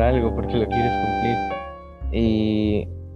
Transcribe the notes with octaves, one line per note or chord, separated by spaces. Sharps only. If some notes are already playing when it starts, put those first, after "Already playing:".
G2
G5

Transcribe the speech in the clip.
algo, porque lo quieres cumplir. Y